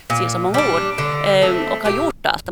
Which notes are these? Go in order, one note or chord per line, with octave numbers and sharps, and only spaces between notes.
A#2
G3 D4
D3
F3 A3 C4
A#2 G4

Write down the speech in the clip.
i så många år eh, och har gjort allt.